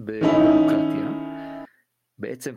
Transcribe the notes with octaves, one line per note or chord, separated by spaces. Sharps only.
D#3 A3 C#4 D#4 E4